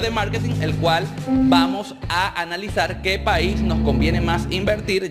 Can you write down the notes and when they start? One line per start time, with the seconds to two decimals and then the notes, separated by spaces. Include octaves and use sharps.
0.11 G#1
1.23 C4
2.82 C#2 A2